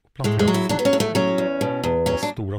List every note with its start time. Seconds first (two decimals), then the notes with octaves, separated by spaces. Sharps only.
0.24 A2 G#3
0.39 G#3
0.47 F#3
0.54 E4
0.69 F#3 D4
0.79 B3
0.85 C#4
0.93 A2
1.00 A3
1.15 F#3 C#4
1.38 E2
1.61 B2
1.84 E2
2.06 F#3 C#4
2.23 D4